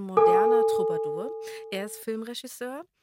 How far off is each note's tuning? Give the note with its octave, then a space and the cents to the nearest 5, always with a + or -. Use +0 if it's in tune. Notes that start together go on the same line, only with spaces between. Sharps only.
A4 +15 G#5 +0 D#6 -40